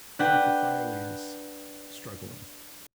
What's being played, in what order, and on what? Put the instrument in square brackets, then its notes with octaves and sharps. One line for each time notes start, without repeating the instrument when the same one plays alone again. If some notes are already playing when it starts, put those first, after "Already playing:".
[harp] D4 B4 F#5 G5